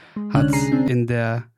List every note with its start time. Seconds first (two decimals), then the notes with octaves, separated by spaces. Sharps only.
0.16 G#3
0.34 C2 D3 C#4 D4 F#6
0.52 C2 G#4 A#5 C7
0.72 C4 D4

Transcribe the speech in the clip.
hat in der